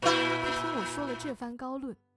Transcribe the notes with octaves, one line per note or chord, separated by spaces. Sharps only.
A#2 E4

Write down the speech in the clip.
他听我说了这番高论，